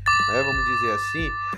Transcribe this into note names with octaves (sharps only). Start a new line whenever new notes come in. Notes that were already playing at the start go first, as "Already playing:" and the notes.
D6 A6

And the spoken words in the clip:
né, vamos dizer assim,